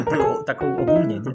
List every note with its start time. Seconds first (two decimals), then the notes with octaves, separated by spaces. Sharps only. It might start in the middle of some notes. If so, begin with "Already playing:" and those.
0.07 A#4
0.20 G#4
0.24 A4
0.61 F#4
0.78 F4
0.88 D#4
0.96 E4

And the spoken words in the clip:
taką, taką ogólnie, nie